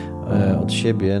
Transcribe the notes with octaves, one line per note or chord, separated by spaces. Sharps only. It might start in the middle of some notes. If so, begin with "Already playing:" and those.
Already playing: F2 D3 F3 A3
A2 E3 G3 B3